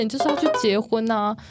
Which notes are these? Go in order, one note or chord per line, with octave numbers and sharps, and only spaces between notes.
F5
C#5
F4
D#5
B4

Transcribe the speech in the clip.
你就是要去结婚啊！